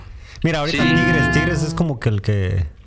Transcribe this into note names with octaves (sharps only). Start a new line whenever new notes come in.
C#2 A#2 E3 B3 F4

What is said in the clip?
Mira, ahorita Sí. Tigres, Tigres es como que el que.